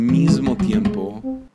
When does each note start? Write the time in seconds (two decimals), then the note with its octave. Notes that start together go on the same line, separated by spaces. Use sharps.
0.09 E3 G#3
0.27 G#3
0.46 G#3
0.59 F#3
0.73 A3
0.85 G#3
1.23 C4